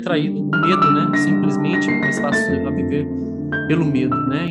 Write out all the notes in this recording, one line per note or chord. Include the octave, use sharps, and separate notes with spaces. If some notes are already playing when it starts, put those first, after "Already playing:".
Already playing: A#3
D3
G3
D3
G3 F6
E6
G3 D6
D3 E6
A#3
D3 A#6
G3
G3
D4
D4 A#6
A#3 C7
D3 A#6
A#3 A#6
A3 A6
F2
D3
F2
F2
C4
A3
D3
A3 G6
D3
C4
D3
D3 E6
C4